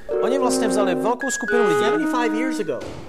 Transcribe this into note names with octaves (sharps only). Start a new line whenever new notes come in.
F#4 A4 A#4 D5
C4
G#6
G#4 F#6
D#4